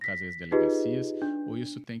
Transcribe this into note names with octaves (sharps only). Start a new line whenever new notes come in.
A#6 B6
D#4 F4 G4 G#4 B4 D#5
D4